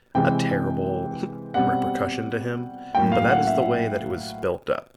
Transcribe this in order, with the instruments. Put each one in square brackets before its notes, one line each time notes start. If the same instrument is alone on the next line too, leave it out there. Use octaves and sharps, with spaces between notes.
[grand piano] C3 E3 G#3 C4 G5
B2 G3 C4 F#5
A2 F#3 A#3 G5
F5
F#5
E5